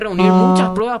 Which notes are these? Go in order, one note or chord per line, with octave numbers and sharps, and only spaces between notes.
F#3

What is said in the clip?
reunir muchas pruebas